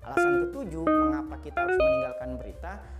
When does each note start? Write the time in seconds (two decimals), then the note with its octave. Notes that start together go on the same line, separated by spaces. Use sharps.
0.17 F4
0.87 D#4
1.57 F4
1.68 F#4
1.80 D#5